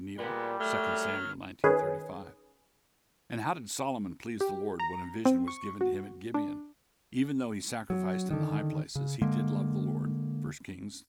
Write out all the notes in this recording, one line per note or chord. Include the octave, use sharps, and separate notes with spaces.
A#2 G3 G#3 B3
A#2 F#3 A3 F6
D#3 C#4 G#4 B4
G4
A#5
C4
C#6
F#4
D4
F#3
D3 D#3
C#3
D3 G#3 A#3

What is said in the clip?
and evil? 2 Samuel 19:35. And how did Solomon please the Lord when a vision was given to him at Gibeon? Even though he sacrificed in the high places, he did love the Lord. 1 Kings